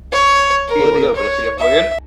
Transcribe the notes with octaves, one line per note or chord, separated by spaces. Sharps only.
C#5
A#4
C#5
E5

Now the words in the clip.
Sí, boludo, pero si les puede ir.